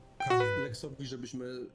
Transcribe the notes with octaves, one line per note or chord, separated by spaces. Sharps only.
G5
F#4
B4